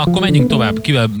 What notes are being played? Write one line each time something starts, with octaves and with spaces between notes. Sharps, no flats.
F3
F#3
D3
B3
A3